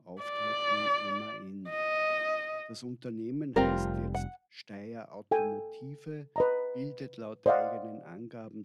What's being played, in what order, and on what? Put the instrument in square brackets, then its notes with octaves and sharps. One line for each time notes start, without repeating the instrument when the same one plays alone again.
[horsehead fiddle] D5
D#5
[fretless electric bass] F1 C2 G3 [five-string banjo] C4 F4 A#4
[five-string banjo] F#5
[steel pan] A4 G5 G#5
B4 D#5 A#5
C5 D5 D#5 F5 F#5 C6